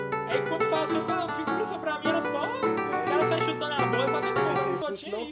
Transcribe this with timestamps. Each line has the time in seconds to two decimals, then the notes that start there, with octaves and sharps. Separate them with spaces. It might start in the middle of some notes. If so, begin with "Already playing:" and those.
Already playing: C#3 G3 B4
0.12 A4
0.31 C#3 G3 B4
0.46 B4
0.60 A4
0.75 G4
0.89 A2 F#3 E4
1.08 E4
1.28 D4
1.47 A2 F#3 C#4
2.05 A2 F#3 D4
2.25 B4
2.43 B4
2.63 A2 F#3 A4
2.77 G4
2.92 F#4
3.07 G4
3.21 B2 F#3 A4
3.40 A4
3.78 B2 F#3 G4
3.93 B4
4.07 A4
4.23 G4
4.36 C#3 F#3 C#4
4.56 G4